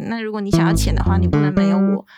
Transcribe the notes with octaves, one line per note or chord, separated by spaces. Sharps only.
E3
G#1
F2
D3
G3